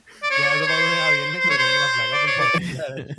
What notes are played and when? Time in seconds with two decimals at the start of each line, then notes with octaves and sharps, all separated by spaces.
0.23 D5
0.30 C#5
0.61 C#5
0.67 C5
1.40 C5
1.49 C#5
1.58 C5
2.13 D5
2.27 C#5
2.40 D5